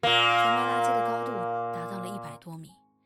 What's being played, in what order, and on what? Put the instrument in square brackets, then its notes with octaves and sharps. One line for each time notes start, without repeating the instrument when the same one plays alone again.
[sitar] A#2 A#3